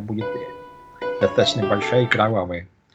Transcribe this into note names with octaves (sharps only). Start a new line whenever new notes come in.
B4
B4
C#5
E5
G4
A4